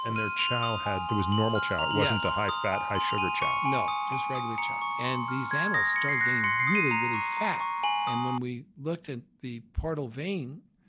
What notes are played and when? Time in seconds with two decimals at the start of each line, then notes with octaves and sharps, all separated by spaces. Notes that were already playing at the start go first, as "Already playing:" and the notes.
Already playing: C6
0.16 F6 D#7
0.39 C6 F7
0.63 D#6
0.86 G#5
1.09 C6
1.32 C6 F#7
1.55 F6
1.79 A#5 F7
1.91 F#7
2.02 F6 F7
2.25 C6
2.49 D#6
2.72 G#5
2.95 C6
3.10 F7
3.18 G#5 D#7
3.42 C#6 C#7
3.65 G#5
3.88 D#6
4.12 G#5
4.35 D#6
4.58 A#5 C#7
4.81 C#6
5.05 C6
5.28 F6
5.51 C6 G#6
5.74 D#6 A#6
5.96 C6 C#7
6.09 C7
6.21 F#6 A#6
6.44 C6 C#7
6.60 C7
6.67 D#6
6.75 D#7
6.91 A#5
7.14 C#6
7.37 A#5
7.61 C#6
7.83 G#5 F#7
8.07 D#6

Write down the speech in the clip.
And their chow had, it was normal chow. It wasn't yes. the high fat, high sugar chow. No, just regular chow. And these animals started getting really, really fat. And when we looked at the portal vein,